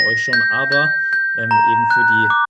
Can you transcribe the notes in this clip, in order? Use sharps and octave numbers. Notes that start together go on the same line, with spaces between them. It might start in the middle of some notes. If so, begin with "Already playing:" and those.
Already playing: A#6
G6
G6
G6
A#5
F#6
D6